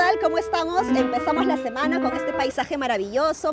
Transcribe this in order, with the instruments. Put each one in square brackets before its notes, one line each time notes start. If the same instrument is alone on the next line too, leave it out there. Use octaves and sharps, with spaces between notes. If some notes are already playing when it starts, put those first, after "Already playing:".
Already playing: [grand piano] E4 [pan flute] A4
[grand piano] B3
C4
[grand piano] D#4 [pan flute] B4
[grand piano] D#4
D#4
C4
[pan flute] C5
[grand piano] C4
D#4
E4
E4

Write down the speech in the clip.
tal? ¿Cómo estamos? Empezamos la semana con este paisaje maravilloso.